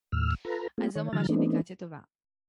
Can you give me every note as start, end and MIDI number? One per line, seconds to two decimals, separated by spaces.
0.12 0.35 39
0.12 0.35 45
0.12 0.35 88
0.12 0.35 89
0.45 0.67 65
0.45 0.67 69
0.45 0.67 71
0.45 0.67 82
0.78 0.90 57
0.78 0.90 58
0.78 0.90 60
0.78 0.90 65
0.78 0.90 68
0.95 1.09 51
0.95 1.09 73
1.13 1.27 50
1.13 1.27 52
1.13 1.27 54
1.13 1.27 82
1.13 1.27 89
1.13 1.27 93
1.29 1.61 52
1.29 1.61 57
1.29 1.61 59
1.29 1.61 60
1.29 1.61 62
1.29 1.61 63